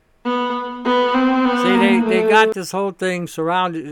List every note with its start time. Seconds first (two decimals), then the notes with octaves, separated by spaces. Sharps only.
0.25 B3
0.85 B3
1.14 C4
1.45 B3
1.74 A#3
2.04 A3